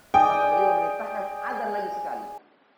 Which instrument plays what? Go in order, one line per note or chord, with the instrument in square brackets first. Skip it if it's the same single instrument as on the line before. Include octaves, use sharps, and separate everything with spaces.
[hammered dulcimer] G#4 D5 D#5 [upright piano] G5